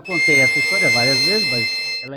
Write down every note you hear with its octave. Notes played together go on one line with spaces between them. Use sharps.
C7 E7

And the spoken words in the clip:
contei essa história várias vezes, mas ela,